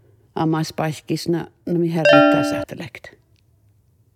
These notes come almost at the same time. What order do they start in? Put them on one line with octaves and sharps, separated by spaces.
D5 E5 D4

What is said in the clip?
amas paiskisna. No mi herrettää sähtäläktä.